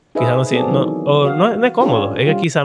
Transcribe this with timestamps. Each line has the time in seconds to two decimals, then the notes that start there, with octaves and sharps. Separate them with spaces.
0.15 D#4 G#4 B4 C5 D#5 E5
0.53 B3 C4 F#4 G#4 A4 D5
0.68 D#3 E3 F#3
1.24 F#4 F5
1.80 C#4 D4 F4 G4 A4 C#5
2.26 G3 F4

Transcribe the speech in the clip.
Quizás no, se- no, o no, no es cómodo, es que quizás